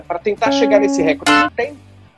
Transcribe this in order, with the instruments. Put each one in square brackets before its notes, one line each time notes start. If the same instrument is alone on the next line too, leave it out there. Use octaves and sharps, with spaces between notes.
[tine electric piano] C#4
[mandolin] D4 A4 [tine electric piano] F5 C6 F#6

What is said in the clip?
para tentar chegar nesse recorde, não tem.